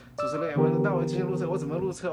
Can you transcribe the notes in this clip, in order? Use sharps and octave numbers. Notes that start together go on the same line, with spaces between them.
D5 E6
D3 E3 B3 G4 A#4